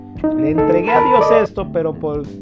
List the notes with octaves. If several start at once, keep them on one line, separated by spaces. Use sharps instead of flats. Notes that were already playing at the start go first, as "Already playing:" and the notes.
D#4
D#4 A4
A#4 A5 B5
A4 D5 D#5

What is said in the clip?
le entregué a Dios esto, pero por,